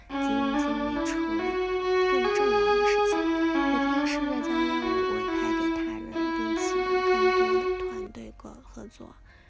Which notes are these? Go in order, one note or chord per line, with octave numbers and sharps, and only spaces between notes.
C#4
D4
E4
F#4
F#4
G#4
E4
C#4
D4
E4
F#4
E4
E4
F#4